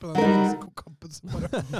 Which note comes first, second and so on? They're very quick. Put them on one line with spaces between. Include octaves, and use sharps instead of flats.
F#3 A#4 D#4 G3